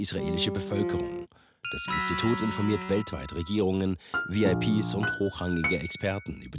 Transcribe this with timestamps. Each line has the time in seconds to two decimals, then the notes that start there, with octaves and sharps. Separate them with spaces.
0.16 G3
0.69 F3
1.65 F6 D#7 F7
1.88 F#3 B5 E6 B6
4.14 F6
4.45 A#1
5.03 F#6
5.64 C#7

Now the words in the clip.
israelische Bevölkerung. Das Institut informiert weltweit Regierungen, VIPs und hochrangige Experten über